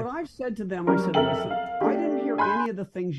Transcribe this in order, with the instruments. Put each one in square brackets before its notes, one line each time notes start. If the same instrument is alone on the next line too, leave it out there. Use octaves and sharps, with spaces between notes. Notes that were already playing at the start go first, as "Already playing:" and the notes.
[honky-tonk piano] F#3 G3 C#4 A#4
F2 A4 A#4 E5 G5 F#7
F5
A3 D4 G4
G#5 B5 C6 F#6 G6